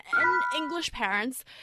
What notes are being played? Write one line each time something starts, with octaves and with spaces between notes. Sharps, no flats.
B5 F6 F#6 B6